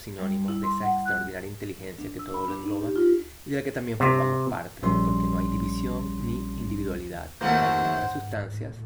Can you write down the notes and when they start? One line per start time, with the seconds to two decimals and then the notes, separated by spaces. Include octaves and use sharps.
0.19 G3
0.48 E4
0.63 C6
0.83 F#5
1.05 F#6
1.99 D4
2.19 E6
2.34 B5
2.48 D4
2.63 D#4
2.81 G4
2.96 F4
4.00 C3
4.83 A#1 G3 C#4 C6
7.41 D#2 A3 A#3 C5 F#5